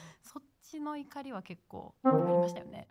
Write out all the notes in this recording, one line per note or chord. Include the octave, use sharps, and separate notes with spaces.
C4
D#3
F3